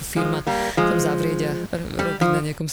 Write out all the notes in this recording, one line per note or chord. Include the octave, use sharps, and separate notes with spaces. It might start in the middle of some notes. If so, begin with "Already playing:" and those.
F3 G#3
G3 A#3
F3 G#3
G3
F3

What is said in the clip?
firma tam zavrieť a robiť na nejakom